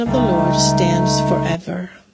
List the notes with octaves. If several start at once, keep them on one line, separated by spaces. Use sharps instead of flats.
C#2 G3 A3 D#4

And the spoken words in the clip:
of the Lord stands forever,